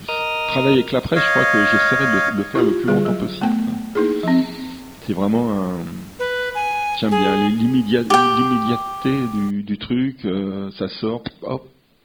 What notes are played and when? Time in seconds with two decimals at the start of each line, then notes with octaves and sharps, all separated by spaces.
0.08 A#4 D#5 D#6 F6
1.16 C#5 D#5 F5
2.55 E4 F4 G4
2.87 D3 G3 G#4
3.05 F#3
3.41 A3 B3 G5
3.95 A#3 D#4 E4 G#4
4.23 F3 C4
6.19 B4
6.55 G#5
7.11 G#4
8.10 G4 G5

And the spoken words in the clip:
travailler avec la presse, je crois que j'essaierai de le, faire le plus longtemps possible. C'est vraiment un, j'aime bien l'immédiateté du, truc, euh, ça sort, hop,